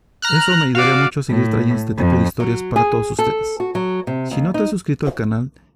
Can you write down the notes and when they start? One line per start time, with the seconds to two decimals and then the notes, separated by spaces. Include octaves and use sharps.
0.22 A#5 F6 F#6
0.75 F#4 D5 F5
1.27 A2
1.96 F2
2.40 F#3
2.76 G#4
3.19 A4
3.60 F#4
3.75 F#3
4.07 C3
4.31 D#2
4.54 D#4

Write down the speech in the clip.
Eso me ayudaría mucho a seguir trayendo este tipo de historias para todos ustedes. Si no te has suscrito al canal,